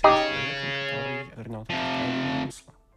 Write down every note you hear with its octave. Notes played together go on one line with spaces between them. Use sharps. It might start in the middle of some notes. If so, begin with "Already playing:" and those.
D#4 G4 G#4 C#5 D#5
C3 F3